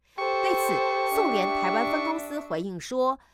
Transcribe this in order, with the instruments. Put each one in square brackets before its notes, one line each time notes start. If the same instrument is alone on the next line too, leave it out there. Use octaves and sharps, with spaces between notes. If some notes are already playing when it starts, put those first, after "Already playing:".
[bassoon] G4 [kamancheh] A4 C5 [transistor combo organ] C#6
[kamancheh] D4 E5